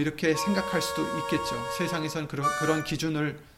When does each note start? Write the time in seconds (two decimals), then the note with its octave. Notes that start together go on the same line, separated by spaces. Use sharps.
0.34 A#4 C#5
2.42 D5 F#5 D6